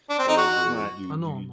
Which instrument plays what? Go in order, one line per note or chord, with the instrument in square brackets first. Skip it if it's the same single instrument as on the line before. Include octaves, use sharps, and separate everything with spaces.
[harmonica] D4
C4
D#4
F#4